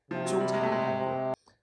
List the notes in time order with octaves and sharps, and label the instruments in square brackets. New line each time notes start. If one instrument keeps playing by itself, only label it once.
[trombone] C3 [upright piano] F3
[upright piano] F#3
G3
G#3
A3
G#3
[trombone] C3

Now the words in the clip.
纠缠的感觉。